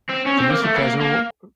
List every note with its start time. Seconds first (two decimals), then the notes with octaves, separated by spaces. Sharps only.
0.10 C4
0.27 C#4
0.39 C4
0.51 A#3
0.64 A3
0.75 A#3
1.01 A#3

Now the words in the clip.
für mich wäre so